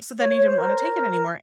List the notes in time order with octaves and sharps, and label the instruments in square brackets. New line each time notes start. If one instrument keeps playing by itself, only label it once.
[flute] C#5
C#5
C5
A#4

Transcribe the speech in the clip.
So then he didn't want to take it anymore.